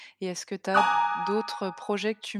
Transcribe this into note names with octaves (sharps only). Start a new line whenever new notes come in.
G#5 A#5 D6 D#6 F#6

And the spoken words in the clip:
Et est-ce que tu as d'autres projets que tu